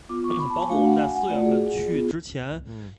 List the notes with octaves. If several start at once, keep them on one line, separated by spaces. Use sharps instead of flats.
B3 F4 D6
C#6
B5
A5
G#5
A3 D4 F#4 F5
F#5
G#5
F#5
A3 F4 D5
F#4
G#4
B3 F4